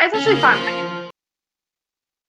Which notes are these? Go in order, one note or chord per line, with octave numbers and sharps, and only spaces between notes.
C#4
C#3
A#3
F3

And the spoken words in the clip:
It's actually fun. Like